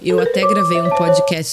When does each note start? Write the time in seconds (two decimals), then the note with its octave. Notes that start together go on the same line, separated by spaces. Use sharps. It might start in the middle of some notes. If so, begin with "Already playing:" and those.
0.10 A4
0.18 A#4
0.26 B4
0.34 C5
0.42 C#5 D6
0.59 D6
0.75 C5 E5
0.85 C#5
0.91 C5 A5
1.08 C5 C#5